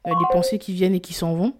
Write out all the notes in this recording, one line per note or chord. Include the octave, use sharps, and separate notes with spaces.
F5
C#6
C6
F#5
C5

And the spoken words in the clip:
euh, les pensées qui viennent et qui s'en vont.